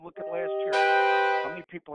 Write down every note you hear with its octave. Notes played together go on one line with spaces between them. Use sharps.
G4 D#5
B4 C5 G5